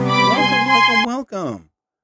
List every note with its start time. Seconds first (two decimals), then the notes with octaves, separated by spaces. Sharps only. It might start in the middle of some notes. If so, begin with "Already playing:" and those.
Already playing: C3 G3 B3
0.10 B5 D6
0.39 G#5 C6
0.68 G#5 C6